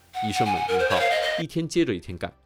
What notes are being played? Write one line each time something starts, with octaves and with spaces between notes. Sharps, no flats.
F#5
F#5
G#5
F#5
A#4
C5
C#5
F#5
F5
D#5
D#5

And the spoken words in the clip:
医生们引号一天接着一天干，